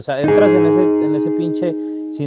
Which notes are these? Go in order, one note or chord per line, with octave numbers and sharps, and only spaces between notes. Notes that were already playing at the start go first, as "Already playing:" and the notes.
D#4 G#4